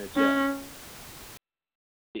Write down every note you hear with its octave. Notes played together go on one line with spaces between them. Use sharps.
C#4